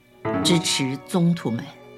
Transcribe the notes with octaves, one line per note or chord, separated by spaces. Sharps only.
A2
F#2
D#3
F#3